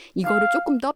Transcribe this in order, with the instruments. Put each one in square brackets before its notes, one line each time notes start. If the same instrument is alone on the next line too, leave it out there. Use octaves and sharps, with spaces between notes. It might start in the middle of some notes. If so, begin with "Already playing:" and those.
[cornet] F5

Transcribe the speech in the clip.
이거를 조금 더